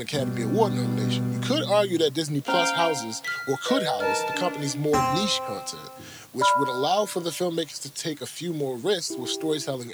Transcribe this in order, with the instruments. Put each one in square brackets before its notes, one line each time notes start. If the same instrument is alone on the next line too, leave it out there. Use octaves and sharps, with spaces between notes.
[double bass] B2 G3
[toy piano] C#4 C5 [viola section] F5 G5 [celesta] A#5 F6 F7
[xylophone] F6 B6
B4 D#5
[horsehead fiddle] A#4 A5 [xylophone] F6
[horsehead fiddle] D4
[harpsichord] C4
[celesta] D5 B5 F6
[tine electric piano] E4 [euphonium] G4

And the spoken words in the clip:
Academy Award nomination. You could argue that Disney Plus houses or could house the company's more niche content, which would allow for the filmmakers to take a few more risks with storytelling